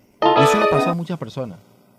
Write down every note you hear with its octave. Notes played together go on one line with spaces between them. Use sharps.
C#3 E4 F4 A4 D#5 A5
B3 E4 A4 B4 D5 D#6
G#4 D#5
B3 C#4 E5 D#6